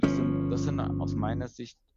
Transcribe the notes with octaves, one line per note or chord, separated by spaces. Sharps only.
G1 F3 C#4